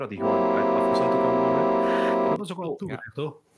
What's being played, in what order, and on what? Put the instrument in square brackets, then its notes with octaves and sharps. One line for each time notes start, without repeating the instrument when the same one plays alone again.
[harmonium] F#3 A#3 C4 E4 G4